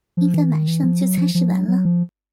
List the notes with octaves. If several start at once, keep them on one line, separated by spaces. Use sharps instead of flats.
F3
E3
D#3
E3
F3
F#3
F3
F3
F#3
F#3
F3